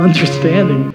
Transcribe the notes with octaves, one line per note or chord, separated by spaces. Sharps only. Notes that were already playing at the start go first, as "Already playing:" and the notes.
Already playing: F4
C#3
G#3